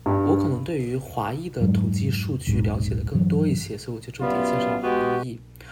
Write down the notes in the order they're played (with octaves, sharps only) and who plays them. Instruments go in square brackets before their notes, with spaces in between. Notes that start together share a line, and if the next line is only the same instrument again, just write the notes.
[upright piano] G2
[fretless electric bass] F2 G#2 F#3 G#3
D#1 B1 G#2
G2 E3 F#3
[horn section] F#2 G3 B3 F4
G#3 B3 F#4 G4